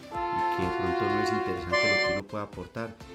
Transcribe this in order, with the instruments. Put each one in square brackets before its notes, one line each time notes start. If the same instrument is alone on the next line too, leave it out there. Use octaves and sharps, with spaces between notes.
[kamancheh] F4 [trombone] A4
[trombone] F#4
[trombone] F#3 [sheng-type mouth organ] D5 C6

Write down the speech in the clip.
y que de pronto no es interesante lo que uno puede aportar